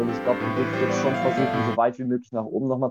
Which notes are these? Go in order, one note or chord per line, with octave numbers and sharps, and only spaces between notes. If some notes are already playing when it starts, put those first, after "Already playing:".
Already playing: G2 F3 G4
C4 A4
G2 C5
A2 B4
E3 B4
G3 C5
B3 D5
A2 E5
F5
F3 E5
A3 D5
A2